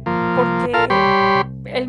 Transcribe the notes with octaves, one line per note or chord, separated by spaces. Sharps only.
F3 A#3
F4 A4 A#4 F5
G3 G4 C#5 B5 C6